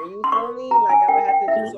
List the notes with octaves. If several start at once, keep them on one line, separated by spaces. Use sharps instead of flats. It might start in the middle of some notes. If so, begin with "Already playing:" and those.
Already playing: C#6
C6
A#4 C#5 C#6
G4 A#5
G#5
A#4 C#5 G5
G5
E4 E5